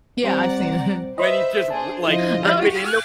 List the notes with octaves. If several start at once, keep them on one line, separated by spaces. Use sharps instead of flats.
G3 C4 C5 D5 F#5 A#5
B4 C5 D#5 E5 B5
D4 G#4 C5 A5
F3 E4 F4 C5 D#5
F#4 G4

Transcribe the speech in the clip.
yeah, I've seen it. When he's just like Oh, ripping into